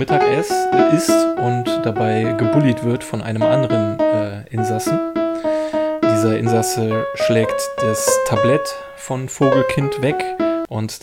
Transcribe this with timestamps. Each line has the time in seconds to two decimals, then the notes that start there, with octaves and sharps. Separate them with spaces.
0.09 F#4
0.20 G#4
0.50 F#4
0.72 F#4
0.79 E4
1.08 E4
1.37 F#4
1.66 E4
1.96 F#4
2.24 E4
2.43 E4
2.53 D#4
3.41 D#4
3.70 E4
3.99 D#4
4.57 F#4
4.86 E4
5.16 E4
5.44 D#4
5.73 D#4
6.03 E4
6.46 F#4
6.91 C#5
7.20 D#5
7.43 C5
7.49 C#5
7.78 C#5
7.98 C#5
8.07 C5
8.36 C#5
9.42 C#5
9.52 C5
9.81 G#4
10.11 F#4
10.40 E4